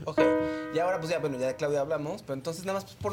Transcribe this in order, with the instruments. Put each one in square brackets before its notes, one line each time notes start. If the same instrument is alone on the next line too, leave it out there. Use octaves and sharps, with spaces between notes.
[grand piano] D#4 B4